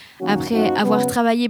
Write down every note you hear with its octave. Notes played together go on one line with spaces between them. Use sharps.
D#3 F#3 A#3 C#4 F#4
F#2 F3 A#3 D#4 F#4
C#3 F#3 B3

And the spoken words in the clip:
Après avoir travaillé